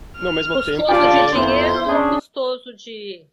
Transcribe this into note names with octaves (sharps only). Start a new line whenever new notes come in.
F6
F4 G4 D5 F5 G5 A5
F2 B3 E4 C5
C#4 D4 G#4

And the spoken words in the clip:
No mesmo custoso tempo Custoso de dinheiro ou custoso de...